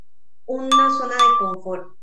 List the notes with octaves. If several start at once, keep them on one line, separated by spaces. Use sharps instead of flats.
D6
D6